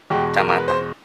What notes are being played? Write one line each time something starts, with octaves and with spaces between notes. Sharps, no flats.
E2 B2 G#3 G4
A#4
A#4
B4
C5